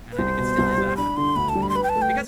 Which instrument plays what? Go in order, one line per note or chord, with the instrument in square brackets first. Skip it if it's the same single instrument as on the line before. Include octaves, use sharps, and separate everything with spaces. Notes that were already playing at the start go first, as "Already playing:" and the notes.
[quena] B4
[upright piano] C2 [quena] C5
[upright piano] B2
C2
G3
[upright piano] D4 [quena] B5
[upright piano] D3 [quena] C6
[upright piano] D2 [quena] B5
[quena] A5
[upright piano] G3
[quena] B5
C6
[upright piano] B4 [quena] B5
[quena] G5
A5
[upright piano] A3
[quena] G5